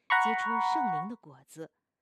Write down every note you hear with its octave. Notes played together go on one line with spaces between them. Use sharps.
F#5 A#5 B5 C#6